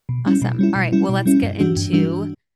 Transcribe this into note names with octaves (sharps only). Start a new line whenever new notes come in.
B2
G3 C#4 E4
B2
G3 C#4 E4
B2
G3 C#4 E4
B2
G3 C#4 E4
G2
E3 G3 D4 F#4
G2
E3 G3 D4 F#4